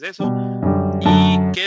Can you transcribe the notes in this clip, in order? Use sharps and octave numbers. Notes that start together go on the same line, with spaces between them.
B2 G3
F#2 D3 G3
F#2 D3 F#3 A5